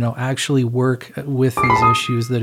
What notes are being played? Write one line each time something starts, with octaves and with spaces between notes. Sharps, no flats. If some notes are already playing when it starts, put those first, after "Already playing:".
D6
C7
B5
A5
D#6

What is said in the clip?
know actually work with these issues that